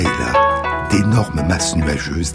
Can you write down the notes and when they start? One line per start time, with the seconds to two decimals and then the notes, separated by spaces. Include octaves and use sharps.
0.05 B3 F#4 B4
0.27 B3
0.34 A4 C#5
0.49 E3
0.64 F#4 B4
0.71 E3
0.92 B3
1.15 B3
1.37 E3
1.59 E3
1.81 B3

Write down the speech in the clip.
et là, d'énormes masses nuageuses